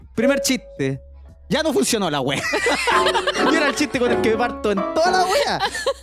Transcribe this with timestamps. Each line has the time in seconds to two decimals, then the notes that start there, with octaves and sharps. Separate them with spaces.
0.22 C#5
1.25 E5
2.91 F#3 G3 E5 A5 C6
3.35 G#3 A3 C4 C#4 F#4 E6
4.06 G#2 B2 F#3 F4
4.34 C#4
4.77 E4 D#5 F5 D6
5.05 F#3 A#3 A4 G5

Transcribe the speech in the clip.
Primer chiste. Ya no funcionó la wea. y era el chiste con el que me parto en toda la wea.